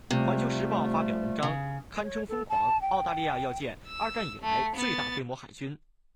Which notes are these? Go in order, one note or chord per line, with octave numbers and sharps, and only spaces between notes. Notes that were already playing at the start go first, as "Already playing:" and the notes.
C3 F3 G3 A3
C#3
C#5
A4
A5
G5
E6
A3
B3 A6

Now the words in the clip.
环球时报发表文章。堪称疯狂！澳大利亚要建二战以来最大规模海军。